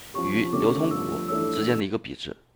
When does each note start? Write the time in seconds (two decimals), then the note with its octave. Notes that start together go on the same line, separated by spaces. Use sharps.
0.14 F3 C#4 G4 C#6
0.52 D3 A3 C#4 G4 D6
0.91 G2 F3 A3 E6
1.28 E3 A3 D4 A4 C#5 E6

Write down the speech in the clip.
与流通股之间的一个比值